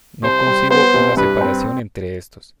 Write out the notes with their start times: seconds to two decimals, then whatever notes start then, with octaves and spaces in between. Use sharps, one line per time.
0.22 C2 C5
0.46 G3
0.71 B3 C5
0.94 C2
1.17 G2 B4
1.41 C4